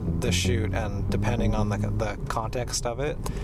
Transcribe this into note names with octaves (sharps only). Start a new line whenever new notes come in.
E2
F2
F#2
E2
F2
F#2
G2
G#2
G#2
G#2